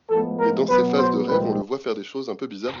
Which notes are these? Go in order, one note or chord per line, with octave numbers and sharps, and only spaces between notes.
A2 F3 G#3 B3 A4
A#4
B2 F#3 B3 B4
C5
C2 A#2 F3 G#3 C4 B4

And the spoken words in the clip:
Et dans ces phases de rêve, on le voit faire des choses un peu bizarres,